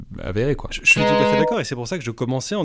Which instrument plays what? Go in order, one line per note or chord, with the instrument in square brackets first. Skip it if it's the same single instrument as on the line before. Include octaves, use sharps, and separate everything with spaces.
[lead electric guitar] G#3 [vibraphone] B4 D#5 A#5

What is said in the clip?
avérés. Quoi. Je, je suis tout à fait d'accord, et c'est pour ça que je commençais en